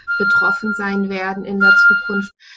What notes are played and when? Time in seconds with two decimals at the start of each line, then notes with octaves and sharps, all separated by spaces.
0.08 F6
1.61 F6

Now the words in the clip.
betroffen sein werden in der Zukunft,